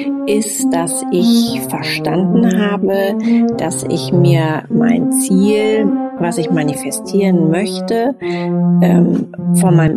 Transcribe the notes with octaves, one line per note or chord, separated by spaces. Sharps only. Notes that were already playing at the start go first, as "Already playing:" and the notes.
Already playing: C#4
C4
C4
A#3
C3
D#3
D#3
F3
A3
F#3
A3
A#3
C3
C3
C#3
A#3
C4
C4
C#4
C4
C#4
C4
A#3
C4
C4
C4
A3
F#3
F3
F3
D#3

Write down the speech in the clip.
ist, dass ich verstanden habe, dass ich mir mein Ziel, was ich manifestieren möchte, ähm, vor meinem